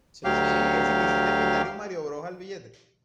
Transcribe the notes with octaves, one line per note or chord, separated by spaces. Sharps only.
D2 F#3 G4 F5